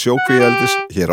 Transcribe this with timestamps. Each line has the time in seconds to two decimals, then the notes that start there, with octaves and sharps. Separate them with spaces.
0.16 F#5
0.28 F#4
0.39 G4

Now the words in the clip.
sjókvíeldis hér